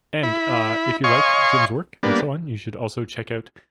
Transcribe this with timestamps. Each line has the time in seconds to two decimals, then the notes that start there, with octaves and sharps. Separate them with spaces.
0.23 E4 B5
1.04 C#5 D#5 F5 G#5 C6 C#6
2.03 G3 A#3 B3 D4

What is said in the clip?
And uh, if you like Jim's work and so on, you should also check out.